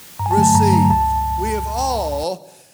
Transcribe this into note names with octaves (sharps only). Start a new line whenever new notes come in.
G2 A#5
G#5
A5
D3 F#3 A3
A5
G2 A#5
D3 F#3 A3 A#5
C#2 A5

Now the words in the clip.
received. We have all